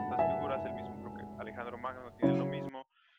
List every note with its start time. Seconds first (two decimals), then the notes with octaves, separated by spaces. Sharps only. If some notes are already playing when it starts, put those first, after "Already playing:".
Already playing: G#2 A3 F#5 A5 B5
0.11 F#5
0.19 E5 G#5
2.22 C#3 F#3 C#4 E4